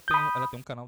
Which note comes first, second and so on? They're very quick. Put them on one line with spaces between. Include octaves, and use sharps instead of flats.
G6 D#6 B5